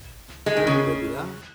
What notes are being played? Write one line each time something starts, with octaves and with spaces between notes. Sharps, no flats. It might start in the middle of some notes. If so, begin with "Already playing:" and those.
G#3
D#3
C#3